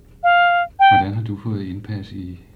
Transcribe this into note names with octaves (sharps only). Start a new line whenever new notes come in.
F5
G5